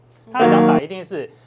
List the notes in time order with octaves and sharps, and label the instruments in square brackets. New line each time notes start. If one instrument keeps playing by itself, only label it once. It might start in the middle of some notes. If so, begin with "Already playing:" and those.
[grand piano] D#3 F#3 A#3